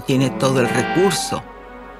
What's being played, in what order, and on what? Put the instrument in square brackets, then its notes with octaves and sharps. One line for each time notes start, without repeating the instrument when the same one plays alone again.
[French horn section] A2 [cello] F#3 G#3
[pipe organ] A#3 G4 [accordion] G5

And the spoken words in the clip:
tiene todo el recurso